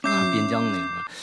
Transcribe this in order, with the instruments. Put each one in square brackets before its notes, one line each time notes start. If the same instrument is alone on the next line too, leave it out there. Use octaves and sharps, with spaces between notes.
[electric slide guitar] C#4 E5 [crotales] D6 G6 C7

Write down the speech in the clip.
边疆那时候，